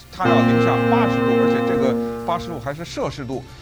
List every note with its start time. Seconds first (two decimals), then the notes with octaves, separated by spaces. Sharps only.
0.25 A#2 A#3 C4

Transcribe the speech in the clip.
它要零下八十度，而且这个八十度还是摄氏度，